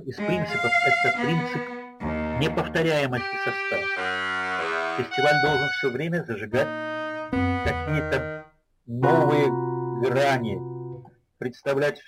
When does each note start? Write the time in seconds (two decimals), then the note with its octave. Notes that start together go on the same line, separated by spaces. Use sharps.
0.17 G#3
0.52 F5
1.18 B3
2.01 D#2
3.17 G4
3.96 F#2
4.58 E2
5.12 F#5
6.53 A#2 D#4
7.33 F#2 B3 C4
7.65 E2 D3
7.87 D#3
9.02 C3 F4 F#4 B4 A#5